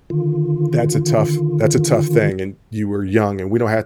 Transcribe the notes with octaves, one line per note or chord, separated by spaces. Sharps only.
D3 D#3 F4